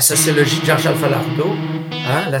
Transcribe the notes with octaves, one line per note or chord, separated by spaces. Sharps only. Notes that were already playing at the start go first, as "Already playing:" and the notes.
D#3 E3
B3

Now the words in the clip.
sociologie de Jean-Charles Falardeau, hein, la